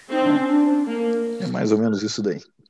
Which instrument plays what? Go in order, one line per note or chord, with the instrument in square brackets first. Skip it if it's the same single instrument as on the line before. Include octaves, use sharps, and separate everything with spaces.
[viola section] C4 [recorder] D#4
[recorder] D4
C#4
D4
[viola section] A#3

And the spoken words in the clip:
né. é mais ou menos isso daí.